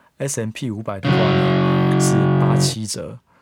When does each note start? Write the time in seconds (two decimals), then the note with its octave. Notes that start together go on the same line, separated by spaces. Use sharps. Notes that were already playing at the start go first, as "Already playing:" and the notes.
1.05 C#3 F#3